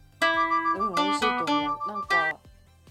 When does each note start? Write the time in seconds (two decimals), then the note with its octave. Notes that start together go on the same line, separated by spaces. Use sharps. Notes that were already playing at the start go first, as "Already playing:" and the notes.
0.21 E4 D6
0.36 D6
0.50 D6
0.64 D6
0.79 D6
0.93 D6
0.97 D4
1.07 D6
1.22 B3 D6
1.36 D6
1.47 D4 D6
1.65 D6
1.80 D6
1.94 D6
2.09 G4 D6